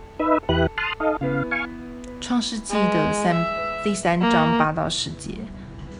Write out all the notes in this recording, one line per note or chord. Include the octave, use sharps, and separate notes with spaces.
D#4 B4 E5
E2 E4 G4 B4 F#6
A5 C6 D#6 F6 F#6
D#4 A4 D#5 F5
C#3 F5
F5 G#5 C#6
G#3
E5
A#3